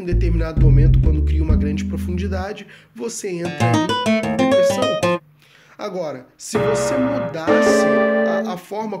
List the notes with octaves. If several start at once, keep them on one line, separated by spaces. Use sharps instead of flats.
A1
F#1 C2
D2 D3
E2 G3
D3
A#2
D#4
B4
A3
D#2
C4
C#5
G3
D#5
F3
C2 A#2 G#4 D5
A3 C4 D#4 A4 D5
C#4 G4 G#4 C5